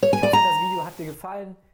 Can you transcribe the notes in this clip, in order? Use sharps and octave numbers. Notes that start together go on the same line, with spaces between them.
C#5
G#5
D5
A#5